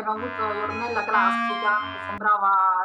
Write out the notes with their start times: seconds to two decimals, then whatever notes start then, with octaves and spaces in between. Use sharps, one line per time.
0.15 F#2
0.69 G#5
1.11 A#3
1.49 C6
1.79 F#2